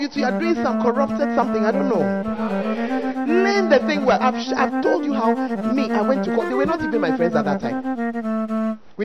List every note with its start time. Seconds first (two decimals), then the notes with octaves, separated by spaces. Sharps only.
0.16 A3
0.28 G3
0.41 A3
0.55 A#3
0.67 A3
0.94 A3
1.08 A3
1.19 A#3
1.41 G3
1.46 A3
1.72 G3
1.92 A3
1.98 G3
2.24 A3
2.37 A3
2.49 G3
2.63 A3
2.76 A#3
2.88 C4
3.02 C4
3.14 C4
3.27 A#3
3.54 A3
3.80 A3
3.93 G3
4.00 A3
4.06 G3
4.19 A3
4.32 A#3
4.45 C4
4.58 A#3
4.71 C4
4.84 D#4
4.97 D4
5.10 A3
5.23 A#3
5.36 C4
5.49 A#3
5.56 G3
5.62 A3
5.75 A3
5.88 A#3
6.01 A3
6.14 G3
6.26 A#3
6.39 F4
6.52 G4
6.66 F4
6.78 D#4
6.92 D4
7.05 C4
7.18 A#3
7.31 A3
7.44 G3
7.61 A#3
7.70 C4
7.83 C4
7.96 A#3
8.13 A#3
8.23 A3
8.48 A3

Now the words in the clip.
you too are doing some corrupted something. I don't know. Learn the thing well. I've, I've told you how me, I went to court. They were not even my friends at that time. We